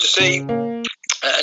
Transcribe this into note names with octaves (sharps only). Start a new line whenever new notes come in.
C#3
A#3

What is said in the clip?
to see a